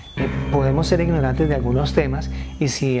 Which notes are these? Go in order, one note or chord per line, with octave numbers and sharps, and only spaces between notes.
C2 C#3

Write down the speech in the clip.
eh, podemos ser ignorantes de algunos temas y si